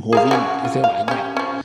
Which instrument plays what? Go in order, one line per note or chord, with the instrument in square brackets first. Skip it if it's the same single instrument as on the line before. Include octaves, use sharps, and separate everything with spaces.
[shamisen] G#4 A#4 F5
C#4 E4 F#4
F4
F5
C#4 G4
F3 C#4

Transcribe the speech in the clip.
joven, que se vaya.